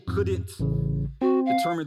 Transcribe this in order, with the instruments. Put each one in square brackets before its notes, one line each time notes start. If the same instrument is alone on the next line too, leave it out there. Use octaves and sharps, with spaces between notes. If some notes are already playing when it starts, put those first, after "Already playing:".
[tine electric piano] F2 G#2
A1 C#3
[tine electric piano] C4 [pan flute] F#4
[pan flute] F5